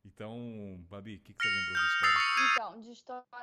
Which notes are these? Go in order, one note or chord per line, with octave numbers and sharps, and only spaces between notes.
F6 A#6 C#7 F7
D#6 F6 G6
D#6 E6 A6 C7 C#7 F7
C#6 C#7
G#6 D#7